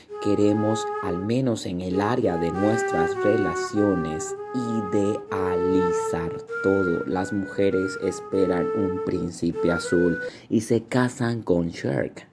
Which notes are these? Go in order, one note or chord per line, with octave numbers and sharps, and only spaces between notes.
G#4
A4
G#4
G#4
G#4
G4
F#4
G4
G#4
A4
A#4
B4
A#4
G#4
A4
A4
A#4
B4